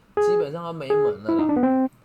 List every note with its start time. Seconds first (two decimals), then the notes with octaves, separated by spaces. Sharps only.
0.17 G#4
0.90 G#4
1.29 E4
1.39 D#4
1.49 D4
1.56 B3
1.63 C4